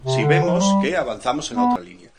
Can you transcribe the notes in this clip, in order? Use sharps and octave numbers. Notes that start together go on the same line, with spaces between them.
C3
D3
F3
G3
B3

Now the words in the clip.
Si vemos que avanzamos en la otra línea.